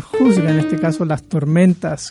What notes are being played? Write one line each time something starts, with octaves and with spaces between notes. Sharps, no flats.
A4
A#4
D4
D#4
D#4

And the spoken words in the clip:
juzga, en este caso, las tormentas